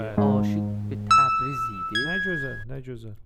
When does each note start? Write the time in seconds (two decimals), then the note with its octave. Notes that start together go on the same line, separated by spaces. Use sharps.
0.17 G#2
1.11 E6
1.95 G#6